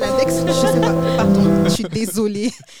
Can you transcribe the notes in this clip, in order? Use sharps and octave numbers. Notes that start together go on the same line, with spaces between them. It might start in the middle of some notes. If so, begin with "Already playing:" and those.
C4
E3
C4
E3
C4
G2
E3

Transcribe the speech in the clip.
L'index, je sais pas. Pardon, je suis désolée.